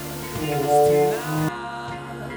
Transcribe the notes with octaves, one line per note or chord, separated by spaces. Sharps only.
D#3
D3
C#3
D3
D#3